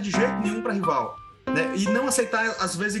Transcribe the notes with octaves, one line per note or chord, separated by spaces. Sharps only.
C2
F4
D6
C4
C5